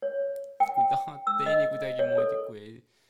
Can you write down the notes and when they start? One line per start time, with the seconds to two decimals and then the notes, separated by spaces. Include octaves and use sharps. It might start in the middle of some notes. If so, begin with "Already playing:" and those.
0.02 C#5
0.60 G5
1.27 E6
1.46 D#5
1.99 C#5
2.18 A4